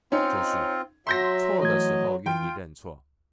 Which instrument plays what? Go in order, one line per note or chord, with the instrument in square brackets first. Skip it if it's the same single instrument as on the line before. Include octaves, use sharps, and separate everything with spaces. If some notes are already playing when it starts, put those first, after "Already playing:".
[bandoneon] C4 F4 [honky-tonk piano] C#4 D#4
[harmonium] F#3 [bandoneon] E5 [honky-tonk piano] C6 G6 A#6
[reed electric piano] E3 A3 G#6 [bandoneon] D#5
[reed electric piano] E3 [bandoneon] F4 [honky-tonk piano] G5